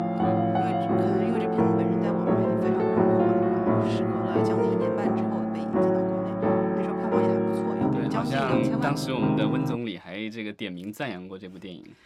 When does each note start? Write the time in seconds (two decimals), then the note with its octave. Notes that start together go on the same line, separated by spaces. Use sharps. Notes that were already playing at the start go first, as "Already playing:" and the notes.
Already playing: A1 A2 F3 F5
0.20 A1 A2 F3 F#5
0.37 F5
0.55 F#5
0.72 F5
0.89 A1 A2 F3 F#4
1.13 F#4
1.35 A4
1.58 A1 A2 F3 A#4
2.04 C5
2.27 A#1 A2 F#3 C#5
2.44 C5
2.63 F#4
2.80 A4
2.96 A#1 A2 F#3 F#4
3.19 F4
3.42 F#4
3.66 A#1 A2 F#3
4.35 A#1 A2 F#3 A4
4.58 A#4
4.81 C5
5.04 A1 A2 F#3 F#4
5.73 A1 A2 F#3 F#4
6.42 A1 A2 F#3 A4
7.12 A1 A2 F#3 A#4
7.81 C#2 C3 D#3
8.50 C#2 C3 D#3 C5
9.19 C#2 C3 D#3